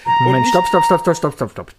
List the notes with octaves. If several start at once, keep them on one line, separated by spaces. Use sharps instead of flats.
A#5